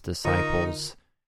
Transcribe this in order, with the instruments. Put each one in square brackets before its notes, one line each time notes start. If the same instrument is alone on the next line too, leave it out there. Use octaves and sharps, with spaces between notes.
[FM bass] D3 [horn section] D#4 [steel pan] F4 A#4 [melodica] A#5 C#6 D#6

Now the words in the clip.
disciples